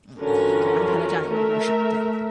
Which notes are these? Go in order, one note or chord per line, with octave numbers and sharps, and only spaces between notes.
D3 E3 C#4 F4 F#4 A#4
A3 A#4 E5